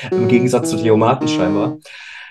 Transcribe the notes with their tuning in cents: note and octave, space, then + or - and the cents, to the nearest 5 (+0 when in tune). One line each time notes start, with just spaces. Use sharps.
F#3 +5
E3 -20
D#3 -20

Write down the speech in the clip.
im Gegensatz zu Theo Martens scheinbar.